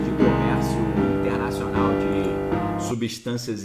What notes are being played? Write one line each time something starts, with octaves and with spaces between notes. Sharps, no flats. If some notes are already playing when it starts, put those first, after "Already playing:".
Already playing: C2 C3 D#3 G#3 D#4
C2 C3 D#3 G#3 D#4
G1 G2 G3
G1 G2 G3
G#1 G#2 F3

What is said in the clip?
de comércio internacional de substâncias